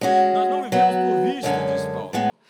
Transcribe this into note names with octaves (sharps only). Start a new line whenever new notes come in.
G#3 C#4 F#4
F#3 B3 F#4
F#2 D3 G#3 C#4
A2 G#3 B3